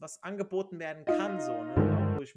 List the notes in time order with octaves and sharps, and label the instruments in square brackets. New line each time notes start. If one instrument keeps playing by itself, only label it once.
[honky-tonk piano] D#4 F4 D#5
[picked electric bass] G2 G#3 [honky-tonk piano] D3 D#3 F3